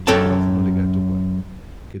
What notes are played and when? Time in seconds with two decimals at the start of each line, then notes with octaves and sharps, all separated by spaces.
0.07 F#2 A4 C#5 G5 A5